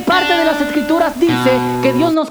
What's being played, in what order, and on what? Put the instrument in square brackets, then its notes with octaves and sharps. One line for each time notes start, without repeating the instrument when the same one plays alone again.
[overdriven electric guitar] D4
B2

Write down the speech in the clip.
parte de las escrituras dice que Dios nos